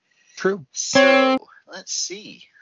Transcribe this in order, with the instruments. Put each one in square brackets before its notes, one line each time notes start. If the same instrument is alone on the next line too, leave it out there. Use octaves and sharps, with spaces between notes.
[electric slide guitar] C4 [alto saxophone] C#5